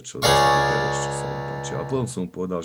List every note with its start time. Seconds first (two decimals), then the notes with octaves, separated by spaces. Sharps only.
0.22 C#2 G#4 D5 F5 C#6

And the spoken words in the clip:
čo, čo vyberieš, čo sa vám páči. Ale potom som mu povedal,